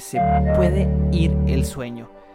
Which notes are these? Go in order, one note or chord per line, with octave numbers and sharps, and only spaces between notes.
D2 D3 F#3 F5
D#5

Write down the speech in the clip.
se puede ir el sueño.